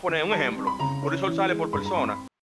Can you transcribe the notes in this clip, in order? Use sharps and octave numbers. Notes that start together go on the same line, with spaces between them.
D#3
G3 A5
C4
B5
C#3 A#5
C#4
E3
G#3
G2 B5
A#5
C4 B5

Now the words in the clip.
a poner un ejemplo, un resort sale por persona